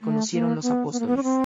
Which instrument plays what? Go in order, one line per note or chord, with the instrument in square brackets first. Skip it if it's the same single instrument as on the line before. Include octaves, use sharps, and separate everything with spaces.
[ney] A3
A#3
B3
B3
A#3
B3
C#4
C4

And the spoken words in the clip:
conocieron los apóstoles.